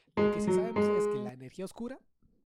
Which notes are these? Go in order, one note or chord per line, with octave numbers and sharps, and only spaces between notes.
G#3
F#3
G#3